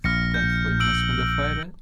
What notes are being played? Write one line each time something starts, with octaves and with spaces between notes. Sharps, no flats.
A#1 F6 A#6 C#7
G6
E6 D7 F#7